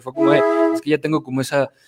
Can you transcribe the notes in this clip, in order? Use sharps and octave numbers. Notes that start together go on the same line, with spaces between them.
E4 G#4 E5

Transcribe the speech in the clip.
Y fue como, eh, es que ya tengo como esa,